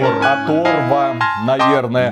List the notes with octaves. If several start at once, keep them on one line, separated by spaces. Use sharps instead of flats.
C#4 A#4 A5
C#4 G#5 F#6
E4 D#5 F5 G#5
G#5 A5 C6 F6 G#6 A#6
D#5 G5 A5 C6 D6